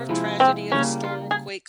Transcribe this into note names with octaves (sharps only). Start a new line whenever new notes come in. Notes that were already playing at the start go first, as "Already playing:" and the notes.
Already playing: C3 A#3
F3 G#3 E4
C4
C#3 G3 A#3 C#4
F4
G#4